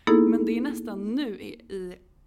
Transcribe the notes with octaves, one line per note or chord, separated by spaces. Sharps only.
A#3 B3 D#4 E4 G#4 A4